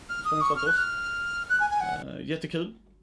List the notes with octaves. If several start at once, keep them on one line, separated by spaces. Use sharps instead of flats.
F6
D#6
C#6
F6
F#6
F6
F#6
G#5
G#5
F#5